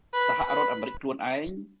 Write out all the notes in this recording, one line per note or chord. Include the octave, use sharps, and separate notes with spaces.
B4
B4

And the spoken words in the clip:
សហរដ្ឋអាមេរិកខ្លួនឯង